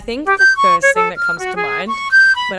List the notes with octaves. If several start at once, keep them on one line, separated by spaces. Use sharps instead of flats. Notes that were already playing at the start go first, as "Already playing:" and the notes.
G4
G6
C#6
C#5
A4
F6
F#4
G#4
C#6
G6
B5